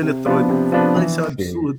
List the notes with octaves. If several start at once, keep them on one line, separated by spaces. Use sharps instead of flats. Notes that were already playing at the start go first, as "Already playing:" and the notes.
C3
F3 B3 D4
C3
F3 B3 D4
E3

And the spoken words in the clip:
eletrônico. Não, isso é um absurdo.